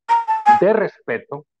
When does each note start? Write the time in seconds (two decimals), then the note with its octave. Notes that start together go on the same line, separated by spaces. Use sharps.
0.09 A#5
0.28 A5
0.46 G#5